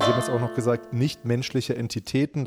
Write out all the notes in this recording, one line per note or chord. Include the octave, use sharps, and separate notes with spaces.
A3 F4 A4 D5 D#5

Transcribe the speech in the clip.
Sie haben jetzt auch noch gesagt, nicht menschliche Entitäten.